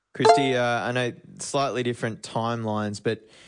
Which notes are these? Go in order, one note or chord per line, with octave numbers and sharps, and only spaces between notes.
A4 F5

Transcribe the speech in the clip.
Christy, uh, I know slightly different timelines, but